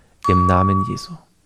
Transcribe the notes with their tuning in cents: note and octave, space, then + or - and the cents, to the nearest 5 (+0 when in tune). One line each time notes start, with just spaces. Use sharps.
C#6 +40